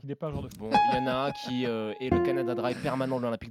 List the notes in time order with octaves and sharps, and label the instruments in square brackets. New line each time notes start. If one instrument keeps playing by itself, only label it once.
[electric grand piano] G#5
[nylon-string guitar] F4